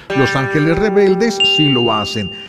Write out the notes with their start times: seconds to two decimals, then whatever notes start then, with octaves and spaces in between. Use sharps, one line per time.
0.10 G3
1.40 F7